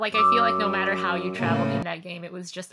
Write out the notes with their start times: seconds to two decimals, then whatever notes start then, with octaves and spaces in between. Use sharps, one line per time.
0.14 F#2 D6 E6
1.37 A2 C#3 A#3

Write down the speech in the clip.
Like I feel like no matter how you traveled in that game, it was just